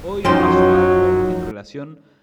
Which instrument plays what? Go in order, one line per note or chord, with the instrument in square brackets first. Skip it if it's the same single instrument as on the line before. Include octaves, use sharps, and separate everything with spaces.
[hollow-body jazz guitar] F#2 G5 C6 [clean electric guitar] F3 D#4 [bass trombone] F#3